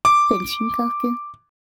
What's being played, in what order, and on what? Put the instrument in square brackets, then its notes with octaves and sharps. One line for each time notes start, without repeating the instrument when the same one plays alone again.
[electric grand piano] D6